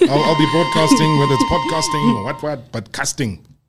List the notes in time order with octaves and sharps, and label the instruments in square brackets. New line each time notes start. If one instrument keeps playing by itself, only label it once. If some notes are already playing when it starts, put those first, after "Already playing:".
[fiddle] A#5 C6